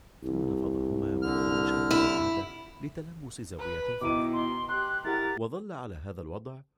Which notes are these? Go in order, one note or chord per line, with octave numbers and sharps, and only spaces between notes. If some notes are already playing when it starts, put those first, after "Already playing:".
C2
D3 F6
E4
B4
B2 D#3 E4 D6 D#7
C6
G4 C6 F#6
E4 G4 A#4 F#5 A6